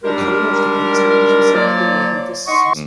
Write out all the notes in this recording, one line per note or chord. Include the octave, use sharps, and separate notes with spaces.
D#3 G3 G#3 D4 G4 A#4
F3 F#3 A#3 C#5 D5
D#4 D#5 F#5 C6 C#6